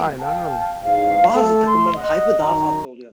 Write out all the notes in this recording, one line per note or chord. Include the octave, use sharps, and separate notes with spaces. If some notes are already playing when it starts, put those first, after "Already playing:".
F5 G5 A5
E2 G#2 F5
A3 A4
C6
D#5 F#5
F#2 D#3 A#5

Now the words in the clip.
Aynen öyle. Bazı takımların hype'ı daha fazla oluyor.